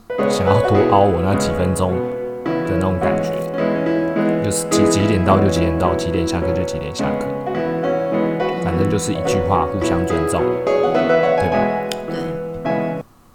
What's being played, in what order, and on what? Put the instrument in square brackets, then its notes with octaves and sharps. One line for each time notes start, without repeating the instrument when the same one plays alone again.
[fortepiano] B4
C#3 G#3 B3 G#4 C#5
B4
C#5
F#4 B4
B2 B3 E4 G#4
C#3 G#3 B3
B2 B3
C#3 E3 B3 E4
E4
C#4
E3 G#3 B3 C#4 F#4
C#4
E3 G#3 B3 E4
C#4
E4
E3 G#3 B3
E3 G#3 B3 E4 G#4
E4
E3 G#3 B3 C#4 F#4
E4
C#4
B2 F#3 B3 E4
E4
B2 F#3 B3 C#4
C#3 G#3 B3
F#4
E3 B3 E4
C#4 F#4
E3 G#3 B3
F#4 B4
E3 B3
C#5
C#3 F#3 B3 F#4 B4
C#4 F#4
B2 F#3 B3 E4
E4 G#4
B2 F#3 B3
G#4 C#5
F#5
E3 B3 B4 E5
B4 E5
C#5 F#5
G#5
B2 G#3 B3 E5 G#5
E3 B3
C#3 E3 G#3 B3 E5 G#5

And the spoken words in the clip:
想要多凹我那几分钟的那种感觉，就是几几点到就几点到，几点下课就几点下课，反正就是一句话，互相尊重，嗯，对吧？对，